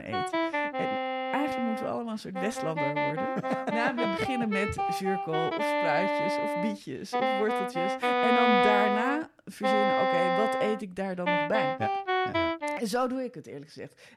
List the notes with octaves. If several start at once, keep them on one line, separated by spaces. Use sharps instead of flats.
F#4
E4
D4
C4
C4
C4
D4
D4
C4
C4
D4
E4
A4
G4
A4
G4
G4
F#4
E4
D4
B3
C4
B3
C4
B3
C4
D4
C4
G4
F#4
E4
D4